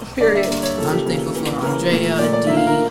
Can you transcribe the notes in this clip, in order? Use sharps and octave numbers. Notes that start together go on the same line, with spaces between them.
D3 G3 A#3 D5
E5
D3 G3 A#3
C#5
C#3 F3 A#3 A4
G4
C#3 F3 A#3
C#3 E3 A#3
C#3 E3 A#3 A#4
A#2 F3 A3
A#2 F3 A3 D5
D5
D3 F3 A#3 E5
F5
A#4